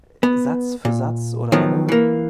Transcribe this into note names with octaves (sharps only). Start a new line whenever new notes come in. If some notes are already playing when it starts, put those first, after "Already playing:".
B3
A#2
D#3 F3 F#3 B3
E3 A#3